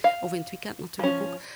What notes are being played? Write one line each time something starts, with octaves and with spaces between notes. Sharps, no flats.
F5
F3 C#4